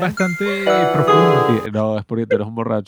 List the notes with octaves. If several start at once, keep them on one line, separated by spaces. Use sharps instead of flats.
F6 C7
E3 D5 F#5 E6
D3 G4 G#4 D#6